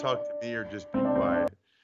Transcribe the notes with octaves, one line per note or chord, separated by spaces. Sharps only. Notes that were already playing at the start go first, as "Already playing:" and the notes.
Already playing: D4
C4
D4
C4
D4